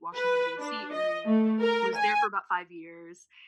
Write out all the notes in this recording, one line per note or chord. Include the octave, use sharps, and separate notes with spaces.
B4
D4
D#5
A3
A#4
G#5